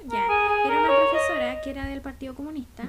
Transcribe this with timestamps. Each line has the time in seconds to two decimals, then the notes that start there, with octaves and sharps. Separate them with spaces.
0.10 A#4
0.29 G#4
0.48 G#4
0.69 A#4
0.88 C#5
1.13 D#5